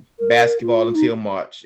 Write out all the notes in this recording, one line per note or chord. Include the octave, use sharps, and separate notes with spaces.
A#4
F4
D#4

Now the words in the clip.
basketball until March.